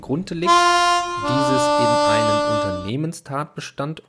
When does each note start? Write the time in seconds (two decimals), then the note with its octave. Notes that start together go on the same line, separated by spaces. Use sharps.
0.45 F4
1.23 D4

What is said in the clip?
Grunddelikt dieses in einen Unternehmenstatbestand